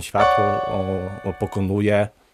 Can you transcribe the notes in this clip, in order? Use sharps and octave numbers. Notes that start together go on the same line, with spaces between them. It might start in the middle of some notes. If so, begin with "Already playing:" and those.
C#5 D5 F#5 C#6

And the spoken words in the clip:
światło pokonuje